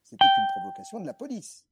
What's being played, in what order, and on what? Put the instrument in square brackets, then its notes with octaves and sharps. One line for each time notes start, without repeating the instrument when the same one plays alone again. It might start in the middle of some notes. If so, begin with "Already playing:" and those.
[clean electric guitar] G5